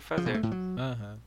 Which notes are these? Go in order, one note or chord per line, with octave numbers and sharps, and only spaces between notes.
F3
B2
A3
A2
F#3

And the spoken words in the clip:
fazer. Uhum.